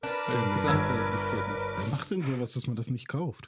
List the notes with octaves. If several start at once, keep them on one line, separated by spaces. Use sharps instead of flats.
D4 A#4 B4 D6
G1 E6 G#6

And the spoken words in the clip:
Hab ich nee, das, das zählt nicht. Wer macht denn sowas, dass man das nicht kauft?